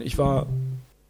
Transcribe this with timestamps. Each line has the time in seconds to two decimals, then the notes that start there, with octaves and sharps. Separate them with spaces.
0.13 E4
0.25 F3
0.37 D3
0.48 C3